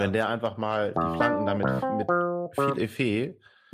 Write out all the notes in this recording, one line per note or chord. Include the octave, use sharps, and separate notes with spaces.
E2
D4
C2
C4
F3
C#3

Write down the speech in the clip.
wenn der einfach mal die Flanken damit mit viel Effet,